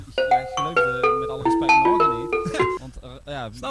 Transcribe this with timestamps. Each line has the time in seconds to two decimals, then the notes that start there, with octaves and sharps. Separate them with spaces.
0.18 C5
0.31 F#5
0.57 C#6
0.77 B4
1.03 A4
1.45 E4
1.69 A5
1.85 F4
2.00 A#4
2.33 A4
2.60 F#4